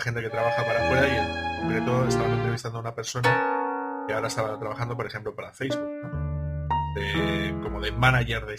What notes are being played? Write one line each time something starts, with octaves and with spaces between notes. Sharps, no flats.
D5 G#5
E2 C#4
E3 A#3
A#1 D3 F4 G4
B3 C#4 A#4 A5
D4
D#2 D3
A#5
E3 G#3
A#1